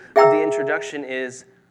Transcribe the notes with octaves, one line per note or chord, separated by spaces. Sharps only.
G#4 E5 G5 A#5 E6